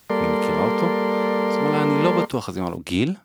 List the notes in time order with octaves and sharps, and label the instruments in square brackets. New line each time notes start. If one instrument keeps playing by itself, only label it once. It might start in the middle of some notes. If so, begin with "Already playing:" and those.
[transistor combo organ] G3 A#3 A4 A#4 D5 C6